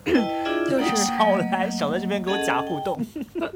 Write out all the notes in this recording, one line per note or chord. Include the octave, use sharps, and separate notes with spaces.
E4 B4 D#5 G5 A5
D4 E4 F4 G#4 D5 E5
A#3 F#5 G5 D#6
F#3 A3 A#3 D#5
C#4 G#4 A4 D#5 F#5 A5
G5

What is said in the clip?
就是少来，少在这边给我假互动。